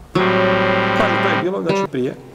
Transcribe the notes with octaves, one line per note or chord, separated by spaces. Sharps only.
A2 F#3 G3 C4
G3